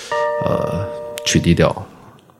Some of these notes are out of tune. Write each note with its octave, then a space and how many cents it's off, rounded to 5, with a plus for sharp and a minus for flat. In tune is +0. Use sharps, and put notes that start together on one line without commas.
A#4 +0 D5 +20 A#5 +10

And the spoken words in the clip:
呃取缔掉。